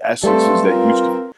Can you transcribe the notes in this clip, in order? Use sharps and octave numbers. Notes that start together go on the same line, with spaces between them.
G3 A3 C4 A4 B4 F5 C6
C4 F4 A#4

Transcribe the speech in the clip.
essences that used to